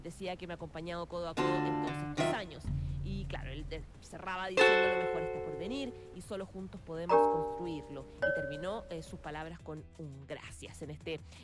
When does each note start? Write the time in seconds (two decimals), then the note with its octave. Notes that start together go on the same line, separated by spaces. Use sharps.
1.37 D2 D3 F4 F#4 A5
1.87 D3
2.17 F2 D#3 F#3 F4 A4 E5
2.65 E1 C#3
4.57 F#4 A4 C5
7.09 D4 G4 A#4 D5 A#5
8.22 C#5 D5